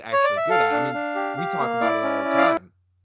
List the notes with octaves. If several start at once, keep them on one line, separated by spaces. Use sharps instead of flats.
C#5
D5
E5
A4 F5
D4
D4
G4
G4
A#3
E4 D5
C#4
E4
F5